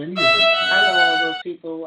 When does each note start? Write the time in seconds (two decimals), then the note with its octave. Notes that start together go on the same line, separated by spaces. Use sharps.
0.17 E5
0.55 F#5